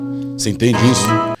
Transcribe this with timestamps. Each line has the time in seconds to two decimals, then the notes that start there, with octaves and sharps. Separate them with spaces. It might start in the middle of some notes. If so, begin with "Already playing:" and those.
Already playing: B2 C#4
0.73 A#2 G#3 B3
0.97 D#5
1.08 E4 E5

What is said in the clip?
Você entende isso?